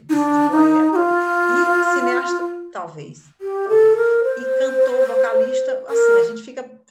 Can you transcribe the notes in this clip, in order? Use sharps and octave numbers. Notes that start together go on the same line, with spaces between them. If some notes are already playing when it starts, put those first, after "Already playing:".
D#4
D4
D#4
G4
F4
G4
A4
A#4
C5
A#4